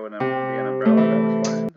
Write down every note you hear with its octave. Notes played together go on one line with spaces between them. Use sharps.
C3
A3
E3